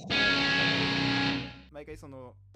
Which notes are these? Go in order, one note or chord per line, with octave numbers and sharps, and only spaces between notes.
B1 C#4